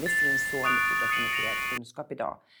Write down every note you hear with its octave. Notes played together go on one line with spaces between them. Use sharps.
A6 C7 F7
C#6 D#6 F#6 D7 F7
D#6 F#6 C7 C#7 D#7 F#7
A#6 F7 F#7